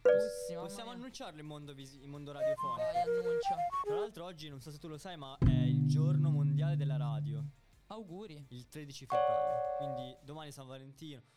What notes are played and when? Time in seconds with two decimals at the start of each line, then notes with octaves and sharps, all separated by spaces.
0.05 B4 D5
2.40 D#5
2.58 C6
2.78 D#5
2.94 F5
3.06 A#4
3.23 A#4
3.44 G5
3.57 F5
3.71 C#6
3.86 G#4
5.42 B2 D3
9.10 C#5 D5 F#5 C#6